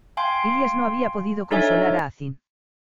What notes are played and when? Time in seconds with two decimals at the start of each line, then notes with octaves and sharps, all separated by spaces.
0.17 F5 G5 G#5 C6
1.50 D4 D#4 A4 C#5 E5 G#5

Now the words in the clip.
Ilias no había podido consolar a Azin.